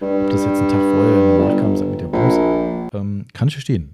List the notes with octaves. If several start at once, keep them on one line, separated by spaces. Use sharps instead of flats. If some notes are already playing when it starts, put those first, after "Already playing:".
G2
G1
A#1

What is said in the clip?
Ob das jetzt einen Tag vorher oder danach kam, ist halt mit der Bums. Ähm, kann ich verstehen.